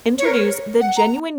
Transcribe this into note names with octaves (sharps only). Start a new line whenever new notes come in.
C#5
A#4
C#5
F#5
A#5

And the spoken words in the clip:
introduced the genuine